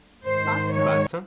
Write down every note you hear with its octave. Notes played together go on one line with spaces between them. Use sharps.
G#2 D#3 C5
C#5